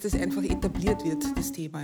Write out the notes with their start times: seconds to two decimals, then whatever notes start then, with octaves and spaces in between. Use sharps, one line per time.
0.13 C#4
0.50 D4
0.62 C#4
0.75 C#4
0.87 D4
1.24 C#4
1.37 C#4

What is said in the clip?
das einfach etabliert wird, das Thema.